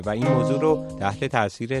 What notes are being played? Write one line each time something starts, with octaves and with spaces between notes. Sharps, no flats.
D#3 C4